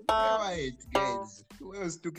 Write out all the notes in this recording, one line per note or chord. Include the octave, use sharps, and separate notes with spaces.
A3
G3